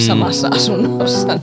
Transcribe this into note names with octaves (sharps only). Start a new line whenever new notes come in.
C#3
B3
C#3
B2
B3
B2
B3
G3